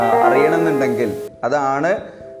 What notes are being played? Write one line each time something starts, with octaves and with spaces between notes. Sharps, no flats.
G4
A#3
F4
G#3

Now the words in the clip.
അറിയണമെന്നുണ്ടെങ്കിൽ അതാണ്